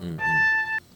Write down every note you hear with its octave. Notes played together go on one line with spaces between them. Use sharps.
A5